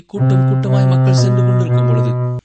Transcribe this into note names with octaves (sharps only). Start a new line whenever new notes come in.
C3
C3
B2
B2